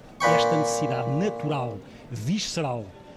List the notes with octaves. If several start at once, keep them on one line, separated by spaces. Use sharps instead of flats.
A#2 B4 G5 C#6